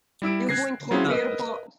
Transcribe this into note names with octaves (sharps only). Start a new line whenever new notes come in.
G3 E4 E6 D7
F#6 G#6 A#6 C7
F#3 C4 C#4 E4 F4 G#4
A#4 B4 D#5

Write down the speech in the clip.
Eu vou interromper.